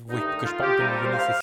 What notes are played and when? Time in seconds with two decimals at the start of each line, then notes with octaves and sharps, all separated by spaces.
0.09 G2 D#3 A3 D#4
0.27 D#4
0.44 F4
0.61 G4
0.79 C3 G3 C4 D#4
0.88 A4
0.96 A#4
1.05 C5
1.14 F5